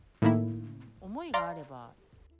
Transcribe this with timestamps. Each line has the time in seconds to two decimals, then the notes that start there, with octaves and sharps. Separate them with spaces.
0.22 A2 D#3 A#3 E4
1.34 D5 F5 A#5 C6